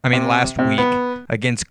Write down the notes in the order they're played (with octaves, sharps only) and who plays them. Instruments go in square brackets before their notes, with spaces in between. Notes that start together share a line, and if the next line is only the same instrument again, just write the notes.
[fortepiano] C3
C3
B3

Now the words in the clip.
I mean, last week against